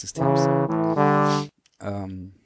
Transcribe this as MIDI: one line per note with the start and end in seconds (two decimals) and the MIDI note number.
0.18 0.67 49
0.18 0.67 52
0.68 0.92 45
0.68 0.92 52
0.96 1.40 50
0.96 1.40 55